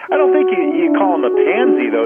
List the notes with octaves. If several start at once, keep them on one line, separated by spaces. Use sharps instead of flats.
F#4
D4
E4
D4
F#4
G#4
F#4
D4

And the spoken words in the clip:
I don't think you you call him a pansy though.